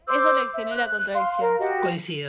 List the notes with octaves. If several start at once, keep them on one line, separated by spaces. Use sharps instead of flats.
C5 D6 E6 G6
E5
F#6
F5 C6
A#4
F#4 G4 D#5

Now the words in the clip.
Eso le genera contradicción. Coincido.